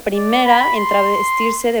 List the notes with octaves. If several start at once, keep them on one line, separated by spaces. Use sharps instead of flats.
D5
B5
C6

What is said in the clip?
primera en travestirse de